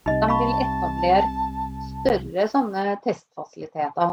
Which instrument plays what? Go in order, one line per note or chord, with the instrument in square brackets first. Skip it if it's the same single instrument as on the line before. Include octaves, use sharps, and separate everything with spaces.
[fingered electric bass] C2 C3 [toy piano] D#4 D#5
[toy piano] F5 B5 C#6 [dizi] A5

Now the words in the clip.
de vil etablere større sånne testfasiliteter.